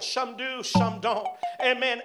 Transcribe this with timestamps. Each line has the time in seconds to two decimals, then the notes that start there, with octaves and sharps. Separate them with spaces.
0.75 A2 F#3 A5
1.25 F#5
1.43 F5
1.60 F#5